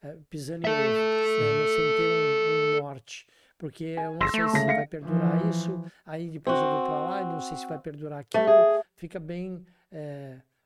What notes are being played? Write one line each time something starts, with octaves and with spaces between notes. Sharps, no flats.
A4 E5
G#5
G1 C6 E6 A#6
A3
C#2 C#3 A#6
F5 A#6 C#7
E3 F3
C4 F#4
A3
G#4